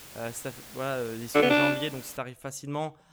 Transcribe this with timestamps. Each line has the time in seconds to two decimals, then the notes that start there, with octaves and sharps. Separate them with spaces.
1.35 D3
1.42 B3
1.50 D4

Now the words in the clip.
euh, voilà, euh, ischio-jambier, donc si tu arrives facilement